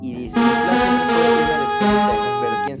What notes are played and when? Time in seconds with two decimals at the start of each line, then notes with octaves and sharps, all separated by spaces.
0.35 A#3 G#4
0.71 B3
1.08 A#3
1.81 G#3